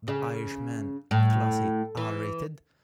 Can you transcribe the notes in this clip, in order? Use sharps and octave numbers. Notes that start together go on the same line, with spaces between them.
C#3
A2
E3